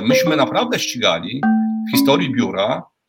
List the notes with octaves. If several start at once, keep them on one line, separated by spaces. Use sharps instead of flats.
C5
D#4
A3
C#4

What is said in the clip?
Myśmy naprawdę ścigali w historii biura